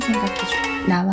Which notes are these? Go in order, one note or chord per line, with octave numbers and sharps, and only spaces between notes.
C#4 F#4 A4 C#5
B4
C5
A#4
F#4 A4 A#4
C#4
A4